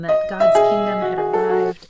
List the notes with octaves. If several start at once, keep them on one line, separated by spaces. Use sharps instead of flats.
D#5
E5
G#4
F#4
G#4
A4
F#4